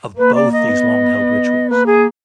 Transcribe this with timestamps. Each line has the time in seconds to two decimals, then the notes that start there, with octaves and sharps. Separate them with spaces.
0.17 A#3 B4
0.35 D5
0.52 D#5
0.68 B3
1.19 B3
1.70 A#3 B4
1.86 G#4